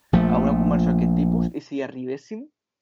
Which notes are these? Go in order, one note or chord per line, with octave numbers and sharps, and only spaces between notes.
A#1 F3 A3